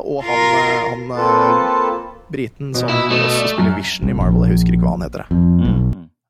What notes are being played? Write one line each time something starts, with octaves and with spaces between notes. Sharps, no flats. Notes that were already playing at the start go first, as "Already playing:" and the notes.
F4 A#4
A#3 C4 F4 A4 B4 A5
B2
E4
B2 A3
D5
F#2
C2
A#1
F2
B1